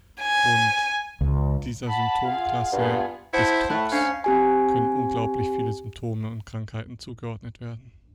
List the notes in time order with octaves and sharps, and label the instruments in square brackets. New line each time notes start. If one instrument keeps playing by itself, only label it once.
[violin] G#5
[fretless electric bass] C#2
[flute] F#5 [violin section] A5 B5
[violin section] F4 G#4 F5
[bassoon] G2 [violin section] B3 F4 G#4
[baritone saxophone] E4 [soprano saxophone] C5 [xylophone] F#5 A5
[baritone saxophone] A2 [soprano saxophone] A3 [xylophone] B5 F#6
[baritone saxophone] C#4 [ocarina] D4 [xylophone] C5 F5
[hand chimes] C4 G4 G#5